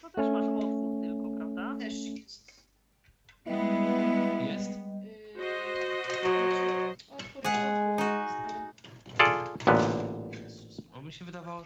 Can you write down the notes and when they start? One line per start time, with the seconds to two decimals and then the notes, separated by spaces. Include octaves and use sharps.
0.17 A3 C#4
3.47 G3 G#3 B3 E4 D#5
5.37 F#4 C5 D#5
6.24 F#3
7.44 G#3 G#4 F#5 G#5
7.98 D#4 F#4
9.19 F4 G#4 A4 D5
9.67 A1 A#2 D3 B3